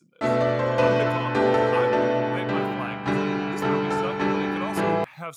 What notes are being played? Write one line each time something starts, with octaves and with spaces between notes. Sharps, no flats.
B2 A3 D4 E5
D5
C5
B2 A3 D4 B4
A4
B2 A3 D4 G4
A4
B4
B2 A3 D4
D2 D3 G3 G4
D2 D3 G3
D2 D3 G3 A4
A4
D2 D3 G3 A4
A2 E3 G3